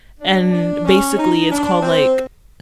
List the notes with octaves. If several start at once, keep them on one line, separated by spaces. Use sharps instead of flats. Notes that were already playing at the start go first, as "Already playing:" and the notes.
D4
D4
C#4
D#4
D4
C4